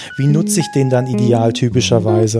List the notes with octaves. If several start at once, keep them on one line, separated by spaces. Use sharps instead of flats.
F#6
G#3
G#5
G#3
B3
F#2
F3
F4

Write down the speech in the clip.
wie nutze ich den dann ideal typischerweise?